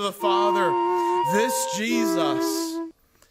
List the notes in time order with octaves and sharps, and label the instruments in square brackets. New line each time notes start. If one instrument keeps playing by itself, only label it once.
[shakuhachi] F4 [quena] A#5
[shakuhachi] C5
[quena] E4 [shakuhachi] G4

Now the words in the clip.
the Father. This Jesus